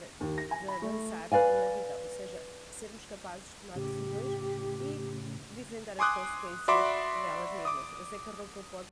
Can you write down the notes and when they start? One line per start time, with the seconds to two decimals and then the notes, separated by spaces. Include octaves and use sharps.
0.21 D#2
0.38 A#6
0.51 G#5
0.68 B5
0.82 A3
1.32 B4 D5 F5 G#5
3.75 A2 C#3 G4
5.99 G#5 C6 D6 D#6 F#6
6.68 F#4 D5 E5 B5 C6 D6
7.65 D6 D#6